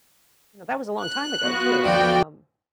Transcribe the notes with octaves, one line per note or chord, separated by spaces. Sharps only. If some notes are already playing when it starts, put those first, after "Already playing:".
F#6
B3 F4 F#4
D2 F3 D5 G5